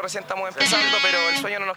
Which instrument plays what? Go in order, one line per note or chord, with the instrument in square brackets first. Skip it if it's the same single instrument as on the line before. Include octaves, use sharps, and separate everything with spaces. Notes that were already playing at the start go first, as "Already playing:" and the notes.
[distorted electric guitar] C#4
F#3
D#4
D4
C#4